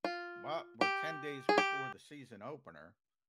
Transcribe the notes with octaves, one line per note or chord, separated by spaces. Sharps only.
F4
G4
G#4
G4